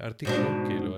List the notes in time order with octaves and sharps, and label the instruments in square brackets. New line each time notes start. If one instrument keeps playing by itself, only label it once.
[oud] G#2 B2 D4